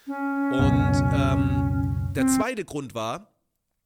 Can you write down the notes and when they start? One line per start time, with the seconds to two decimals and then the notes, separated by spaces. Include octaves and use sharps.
0.07 C#4
0.59 C#2 F#2 B2
2.17 C4